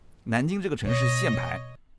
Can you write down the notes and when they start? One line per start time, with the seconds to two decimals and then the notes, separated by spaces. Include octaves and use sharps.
0.84 B2 C#5 D#5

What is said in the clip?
南京这个城市限牌